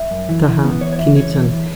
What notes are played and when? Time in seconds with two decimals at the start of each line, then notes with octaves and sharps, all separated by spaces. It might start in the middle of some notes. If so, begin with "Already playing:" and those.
Already playing: E5
0.11 F#2
0.29 E3
0.46 E3
0.64 B3
0.81 E3 C#5
0.93 C#5
0.98 E2 E5
1.16 E3 C#5
1.33 E2 C#5
1.51 E3